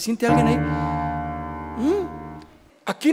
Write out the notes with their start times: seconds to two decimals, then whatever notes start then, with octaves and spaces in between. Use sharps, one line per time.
0.28 D#2 D3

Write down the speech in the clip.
siente alguien ahí. Mm, aquí